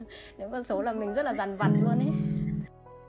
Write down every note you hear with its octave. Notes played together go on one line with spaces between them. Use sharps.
D3 E3 G#3